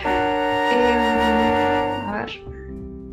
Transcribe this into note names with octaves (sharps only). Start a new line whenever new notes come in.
D4 A#4 C#5 F#5 A#5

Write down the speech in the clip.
Em, a ver,